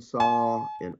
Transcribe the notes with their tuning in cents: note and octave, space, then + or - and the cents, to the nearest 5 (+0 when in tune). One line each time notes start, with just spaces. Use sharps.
G#5 +45